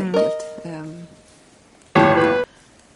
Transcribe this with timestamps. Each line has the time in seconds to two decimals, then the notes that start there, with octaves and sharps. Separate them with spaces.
0.14 A#4 D#5
1.95 G1 D#2 A2 F3 F#4 G4 C#5
2.17 B4